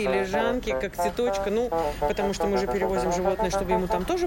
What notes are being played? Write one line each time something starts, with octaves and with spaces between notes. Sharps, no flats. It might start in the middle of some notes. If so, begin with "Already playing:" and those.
C3
B2
D3
C3
C3
F3
G3
E3
D3
D3
D3
E3
B2
B2
A2
B2
E3
F3
G3
A3
G3
A3
A3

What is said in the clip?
лежанки, как цветочка. Ну, потому что мы же перевозим животное, чтобы ему там тоже